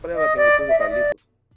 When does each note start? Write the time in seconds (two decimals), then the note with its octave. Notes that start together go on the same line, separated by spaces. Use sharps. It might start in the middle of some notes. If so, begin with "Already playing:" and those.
0.14 D#5
0.36 D5
0.68 E5
0.79 D#5
0.89 D5